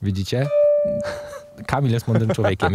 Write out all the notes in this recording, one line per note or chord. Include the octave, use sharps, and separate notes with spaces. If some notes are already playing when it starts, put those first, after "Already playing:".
D5 D#5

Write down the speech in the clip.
Widzicie? Kamil jest mądrym człowiekiem.